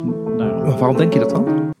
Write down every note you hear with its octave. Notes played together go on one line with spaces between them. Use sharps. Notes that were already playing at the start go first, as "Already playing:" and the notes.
Already playing: E3
A3
A3
C3
C3
G#3
A3 C4
F#3 C#4
C#3 C#4
D#3 D#4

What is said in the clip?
En daarom. Maar waarom denk je dat dan?